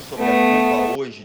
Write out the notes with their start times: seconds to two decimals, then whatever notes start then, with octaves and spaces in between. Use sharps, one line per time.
0.18 A3 B3